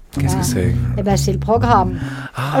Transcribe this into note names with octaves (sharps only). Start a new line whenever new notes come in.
F#1 F2 C#3 C#4
C4
C4
B3
B1 B2 A#3
C#2 C#3
A#1 G#2 A#3
B3
C4
C3 C#4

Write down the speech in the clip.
Qu'est-ce que c'est Eh bien, c'est le programme. Ah.